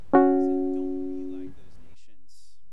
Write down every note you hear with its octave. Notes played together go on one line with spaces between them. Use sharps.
C#4 F#4